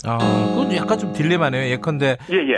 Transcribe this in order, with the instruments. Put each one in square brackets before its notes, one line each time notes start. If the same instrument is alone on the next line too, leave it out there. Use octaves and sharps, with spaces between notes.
[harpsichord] G#2 F#3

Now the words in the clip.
아 그건 약간 좀 딜레마네요. 예컨대 예, 예.